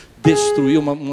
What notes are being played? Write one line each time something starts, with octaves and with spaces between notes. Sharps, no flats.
G#4